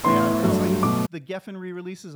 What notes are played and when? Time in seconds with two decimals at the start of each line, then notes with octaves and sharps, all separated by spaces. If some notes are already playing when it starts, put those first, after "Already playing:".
0.03 A2 E3 B3 C6
0.43 G2 F#3 A3
0.82 B2 F#3 A3 D6